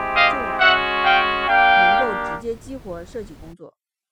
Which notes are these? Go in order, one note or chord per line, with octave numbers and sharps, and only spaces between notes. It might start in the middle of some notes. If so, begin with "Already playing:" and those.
Already playing: G#3 C4 E4 G4
D#5 F5
G#3 C#4 F#4 E5 F#5
F5 G5
A#3 D4 G4 F5 G5